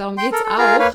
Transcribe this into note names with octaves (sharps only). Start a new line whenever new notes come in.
G5 C6
A4 A#4
A4
F4 G#4 A#4 F5 A#5
A#3 B4 C#5 F5